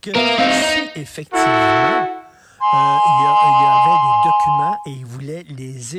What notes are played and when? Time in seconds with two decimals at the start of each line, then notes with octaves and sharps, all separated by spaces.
0.15 B3 A#4 E5 F5
0.38 C4 D#4 C5 F5
0.62 D#4
1.33 E4 F#4 A4 F#5
2.61 G#5 C6